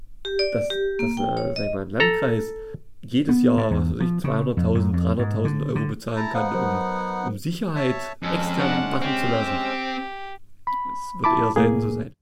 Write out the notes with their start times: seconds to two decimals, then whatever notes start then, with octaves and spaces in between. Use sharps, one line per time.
0.25 G4
0.39 D5
0.70 G4
0.99 A#3
1.17 G5
1.37 C#5
1.56 D#5
2.00 A4 A#5
3.29 B3
3.57 A2
3.71 E2
4.00 F3
4.24 C#3
4.57 F2
4.75 F#2
4.93 F2
5.19 G#2
5.45 D3
5.75 D3
6.17 E4 A5 A#5
6.34 B3 D#4 C5 F5 F#5
6.55 F#3 A#4 C5
7.76 C#5 E5 A5
8.23 F2 G#3 C#4
8.58 D4 F#5
9.02 C4 G4
10.67 B5
11.24 E4 A5 B5 D6
11.56 C2 A2 A#3 G#4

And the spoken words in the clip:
das, das äh, sag ich mal, ein Landkreis jedes Jahr, was weiß ich, 200.000, 300.000 Euro bezahlen kann, um, um Sicherheit extern machen zu lassen. Es wird eher selten so sein.